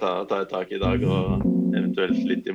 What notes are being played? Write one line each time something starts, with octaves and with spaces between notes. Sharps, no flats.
C#2 A#2 B3
G2 C#3 F3 G3
G#1 C#2 B2 G3
F3 F#3 A#3 C4
F#3 A3 B3 C4